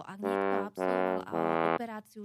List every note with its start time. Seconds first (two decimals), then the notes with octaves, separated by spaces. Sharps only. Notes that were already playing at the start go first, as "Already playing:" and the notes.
0.23 G2
0.78 F#2
1.33 E2